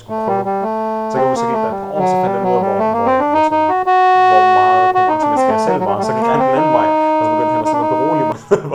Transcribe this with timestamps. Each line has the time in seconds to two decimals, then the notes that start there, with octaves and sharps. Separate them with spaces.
0.09 A3
0.27 G3
0.45 G3
0.62 A3
1.16 C4
1.35 A#3
1.53 A3
1.70 G3
1.98 F#3
2.25 G3
2.42 F#3
2.61 G3
2.79 A3
2.93 A#3
3.06 C4
3.19 D4
3.33 D#4
3.51 D#4
3.69 F#4
3.86 F#4
4.94 F#4
5.08 D#4
5.22 D4
5.36 C4
5.48 A3
5.66 F#3
5.80 F#3
5.85 G3
5.98 G3
6.02 A3
6.21 A#3
6.39 C4
6.56 D#4
7.64 D#4
7.73 D4
7.81 D#4